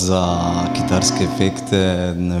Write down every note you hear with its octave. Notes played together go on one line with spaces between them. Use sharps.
B2 D3 A3 C4 F4 F#4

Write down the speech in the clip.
za kitarske efekte, ne